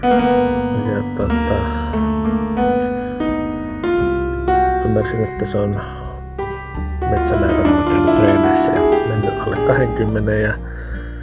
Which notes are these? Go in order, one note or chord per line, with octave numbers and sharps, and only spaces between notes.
B3
A#3
B3
A#3
A3
A#3
B3
D#4
F4
F#4
G4
F#4
F4
E4
D#4
D4
F4
E4
E4
F#4
G#4
G4
G4
G#4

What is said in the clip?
ja tota, ymmärsin, että se on Metsämääränalla käynyt treeneissä ja mennyt alle 20 ja,